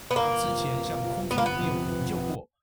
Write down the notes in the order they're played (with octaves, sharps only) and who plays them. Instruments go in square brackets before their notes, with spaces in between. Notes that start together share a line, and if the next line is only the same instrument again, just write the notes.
[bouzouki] B3
[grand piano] G1 [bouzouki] A#3
[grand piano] F2 C3 F3
G1
F2 C3 F3
[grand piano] G1 [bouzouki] B3
[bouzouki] A#3
B3
[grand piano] F2 C3 F3
G1
C3